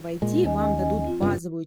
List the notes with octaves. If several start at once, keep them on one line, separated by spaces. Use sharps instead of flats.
A#2 G#3
D#2 C#4 D#5 G#5
C4 F4
G1 G2 C#3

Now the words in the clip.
в IT, вам дадут базовую